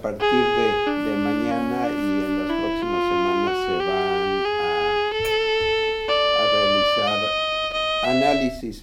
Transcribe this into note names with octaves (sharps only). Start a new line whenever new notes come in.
G#4
D4
C#4
D4
E4
F4
F#4
G4
G#4
A4
D5
D#5
D#5
E5